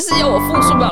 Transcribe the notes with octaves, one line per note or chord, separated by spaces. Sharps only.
G1 B5 C#6
F2 C6 D6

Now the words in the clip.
是要我付出吗？